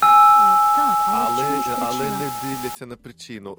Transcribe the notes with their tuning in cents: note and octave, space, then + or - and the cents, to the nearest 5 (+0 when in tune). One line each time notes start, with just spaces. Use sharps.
G#5 +0 E6 +0